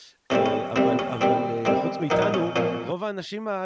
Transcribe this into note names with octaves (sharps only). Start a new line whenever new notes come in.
C3 D#3 G3 C4 C#4
C#4
C3 D#3 G3 C4
C#4
D#3 G3 C4
D#3 G3 C4
A#2 D#3 F3 A#3 D#4
D#4
C#4
A#2 F3 A#3 C#4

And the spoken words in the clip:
אה, אבל, אבל אה, חוץ מאיתנו, רוב האנשים,